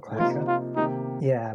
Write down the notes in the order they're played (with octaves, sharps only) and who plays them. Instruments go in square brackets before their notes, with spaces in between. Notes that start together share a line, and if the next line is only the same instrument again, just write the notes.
[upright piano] C3 F3 A#3 D#4 [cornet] F4
[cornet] F4
[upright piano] C3 D#3 A#3 G4 [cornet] D#4